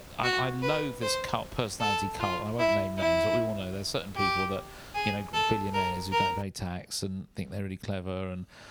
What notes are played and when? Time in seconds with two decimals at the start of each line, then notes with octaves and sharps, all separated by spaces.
0.23 F#4
0.62 B4
1.02 C5
1.81 A4
2.20 F4
2.59 E4
2.98 E4
4.16 G4
4.95 G#4
5.34 A4
5.74 A#4
6.12 A#4